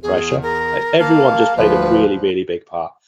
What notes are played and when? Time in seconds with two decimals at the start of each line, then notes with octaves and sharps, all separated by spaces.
0.03 E2 G#4
0.43 A#4
1.00 A#3 F5 A5
1.57 D2 F3 B4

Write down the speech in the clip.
pressure. Uh, everyone just played a really, really big part.